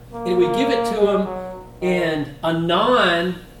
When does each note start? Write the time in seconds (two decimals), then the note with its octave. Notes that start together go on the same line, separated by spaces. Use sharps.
0.12 A#3
0.41 A#3
0.97 G#3
1.25 F#3
1.82 D#3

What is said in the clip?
and we give it to them in a non